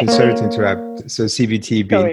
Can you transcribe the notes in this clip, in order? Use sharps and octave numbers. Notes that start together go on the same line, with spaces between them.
A#3 C#5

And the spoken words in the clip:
Technique, sorry to interrupt. So CBT being sorry.